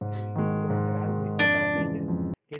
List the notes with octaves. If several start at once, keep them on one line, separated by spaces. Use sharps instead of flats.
G#2
D#3 G#3
G#2
D#3 G#3
F2 D4
C#3 E3 G#3
F2